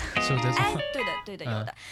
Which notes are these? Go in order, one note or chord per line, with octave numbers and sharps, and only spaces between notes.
F3 G#3 B3 G#4 D#5
D4 F4 G#4 A#5 D#6
C#5 D5
G#4 B5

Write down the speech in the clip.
是不是这种？哎，对的，对的，有的。